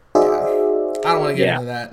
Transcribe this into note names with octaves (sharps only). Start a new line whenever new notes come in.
D#4 F#4 G#4 C5 D5 E5